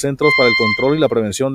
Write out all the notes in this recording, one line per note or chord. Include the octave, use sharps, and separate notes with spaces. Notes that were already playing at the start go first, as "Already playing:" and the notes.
C6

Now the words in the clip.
Centros para el Control y la Prevención